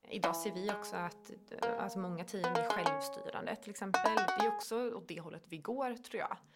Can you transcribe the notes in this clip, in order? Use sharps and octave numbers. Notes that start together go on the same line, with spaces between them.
E3
G#3
A#3
B3
A#3
G#3
C#4
F#4
E4
F#4
F#4
G#4